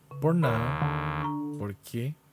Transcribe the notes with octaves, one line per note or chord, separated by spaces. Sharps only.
C#3
D#2 A#4 C#5 B5
D3 A5
A#5 C#6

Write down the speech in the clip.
por nada. Porque